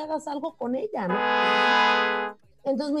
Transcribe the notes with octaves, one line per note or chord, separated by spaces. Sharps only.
G#3 B3 G#4 A4 B4